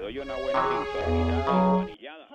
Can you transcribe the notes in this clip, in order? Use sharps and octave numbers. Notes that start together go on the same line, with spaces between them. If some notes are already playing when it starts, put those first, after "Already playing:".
C#5
C3 E3 F#3 G#4
B1 E2
B1 C#3 F#3